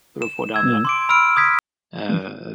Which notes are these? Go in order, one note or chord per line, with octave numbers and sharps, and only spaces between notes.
E7
E6 G#6
C6 D6 D7
B5 E6 F6 D7
D#6 G#6 B6